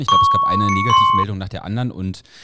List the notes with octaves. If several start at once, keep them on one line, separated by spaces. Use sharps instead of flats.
C#6
C#7
C6